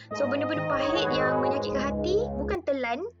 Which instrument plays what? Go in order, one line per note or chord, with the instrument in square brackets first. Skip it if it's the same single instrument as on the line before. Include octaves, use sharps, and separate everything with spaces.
[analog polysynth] G#2 D#5
G#2
D#5
D#3
D#3 C#5
F#4
G#4
G#2 B4
G#2 F#4
G#3
C#2
C#2
C#2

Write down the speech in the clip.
So, benda-benda pahit yang menyakitkan hati bukan telan